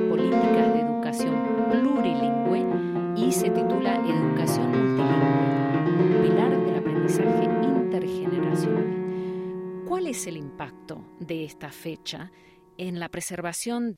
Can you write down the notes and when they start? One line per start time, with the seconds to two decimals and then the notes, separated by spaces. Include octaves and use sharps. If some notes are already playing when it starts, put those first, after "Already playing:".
Already playing: F#3 A3
0.18 C4
0.32 A#3
0.44 A3
0.57 A#3
1.19 C4
1.31 A#3
1.44 A3
1.58 A#3
1.70 C4
1.96 A#3
2.20 A#3
2.45 F#3
2.71 F3
2.95 F3
3.21 F#3
3.38 A3
3.55 A#3
3.71 C4
3.84 A#3
3.97 A#3
4.09 D#3
4.22 C3
4.48 A#2
4.73 C3
4.98 C#3
5.09 D#3
5.21 C#3
5.74 D#3
5.86 F3
5.99 F#3
6.11 A3
6.85 D#3
6.95 F3
7.05 F#3
7.15 A3
7.25 A#3
7.50 A3
7.75 F#3
8.25 F3
8.38 D#3
8.51 F3
8.63 A3
8.76 F#3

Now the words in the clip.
políticas de educación plurilingüe y se titula Educación Multilingüe, un pilar del aprendizaje intergeneracional. ¿Cuál es el impacto de esta fecha en la preservación